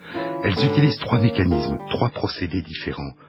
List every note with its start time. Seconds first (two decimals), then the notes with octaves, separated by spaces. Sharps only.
0.14 E3 C#4 D4 E4 F4
0.56 G#2 B2 D3 G3 C#4 D4
1.11 A#3 C#4
1.50 C3 A#3 D#4 F4 G#4 A#4
1.79 G3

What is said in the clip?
Elles utilisent trois mécanismes, trois procédés différents,